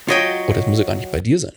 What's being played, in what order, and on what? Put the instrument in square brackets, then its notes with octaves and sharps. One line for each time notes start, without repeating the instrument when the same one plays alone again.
[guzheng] F#3 D#5 G5 [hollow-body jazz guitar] F4 F#4 C#5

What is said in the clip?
Oder es muss ja gar nicht bei dir sein.